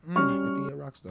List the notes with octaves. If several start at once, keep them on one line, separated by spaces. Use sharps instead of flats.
G3 C#4 C#6 F6